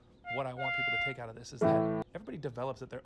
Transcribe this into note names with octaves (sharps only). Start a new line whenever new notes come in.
F5
F5
A2 E3 A3